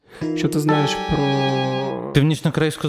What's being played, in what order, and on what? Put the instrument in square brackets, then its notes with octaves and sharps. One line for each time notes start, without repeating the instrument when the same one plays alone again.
[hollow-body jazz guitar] E3 [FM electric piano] D#4 F4 A#4
[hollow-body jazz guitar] F#3 G3 [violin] G4 G#5 [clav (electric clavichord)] A4